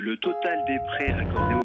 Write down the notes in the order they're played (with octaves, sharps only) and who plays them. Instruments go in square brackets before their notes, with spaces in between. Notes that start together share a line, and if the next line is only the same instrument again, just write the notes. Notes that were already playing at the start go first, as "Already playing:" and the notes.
[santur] G#4 F5 E6
D5 F#5
[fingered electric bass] G1 F2
[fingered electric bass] D1 F#2 D3 [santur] F4 B4